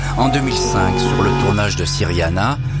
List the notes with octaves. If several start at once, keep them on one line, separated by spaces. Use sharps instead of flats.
F#5
C#3 F5
F#3
A5
A#3
G#5
F#3
C#3 A#5
C#3